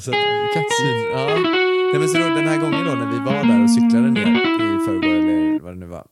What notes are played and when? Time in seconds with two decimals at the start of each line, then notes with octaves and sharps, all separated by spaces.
0.13 G#4
0.71 A#4
1.28 G#4
1.36 F#4
1.44 E4
1.53 F#4
2.15 E4
2.72 C#4
3.30 G#3
3.43 A#3
4.16 G#3
4.25 A#3
4.35 F#4
4.44 E4
4.59 E4
5.03 D#4